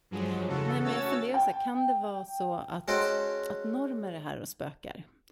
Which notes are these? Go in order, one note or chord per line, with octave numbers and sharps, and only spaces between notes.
G2 F3 F#3 G#3
E2 C#3 F#4 A4
A3 C#4 F#4 C#5 E6 A6
G5
G#3 C#4 F#4 A4 C5 G5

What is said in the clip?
Nej men jag funderar så här, kan det vara så att, att normer är här och spökar?